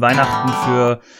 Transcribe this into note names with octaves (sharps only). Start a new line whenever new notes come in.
B2 B3 C4
A2 A3
G3
A3
G3
F#3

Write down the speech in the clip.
Weihnachten für